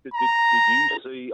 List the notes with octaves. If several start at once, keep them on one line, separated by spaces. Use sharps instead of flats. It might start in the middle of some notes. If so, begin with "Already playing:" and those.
A#5